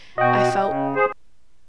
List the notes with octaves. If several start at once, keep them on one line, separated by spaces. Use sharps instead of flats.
B2 F#4 D#5 G5
C#3
G#4 C5